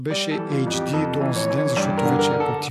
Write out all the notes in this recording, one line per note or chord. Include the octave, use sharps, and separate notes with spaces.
G3 D5
A4
E3
F4
F2
G4
F2 A4
E3
C#5
E3
C#5
G2 D5
A#4
D3
A#4
D3
A4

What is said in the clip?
беше HD до онзи ден, защото вече Apple